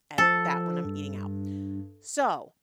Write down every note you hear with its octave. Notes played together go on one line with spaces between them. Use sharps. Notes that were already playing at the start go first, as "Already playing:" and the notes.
F3 A4
G2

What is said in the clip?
at that when I'm eating out. So,